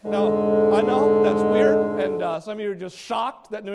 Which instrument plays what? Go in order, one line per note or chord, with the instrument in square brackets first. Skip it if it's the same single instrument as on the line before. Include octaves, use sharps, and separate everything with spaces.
[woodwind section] F2 G#2 D3 G#3